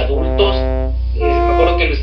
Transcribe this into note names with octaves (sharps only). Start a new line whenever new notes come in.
C3
F4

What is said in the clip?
adultos. Eh, me acuerdo que Luis